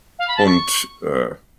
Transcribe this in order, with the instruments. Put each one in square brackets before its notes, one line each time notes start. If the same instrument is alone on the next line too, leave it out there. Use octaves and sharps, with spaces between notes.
[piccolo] F5
B5
A5
C#6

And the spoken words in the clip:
Und äh,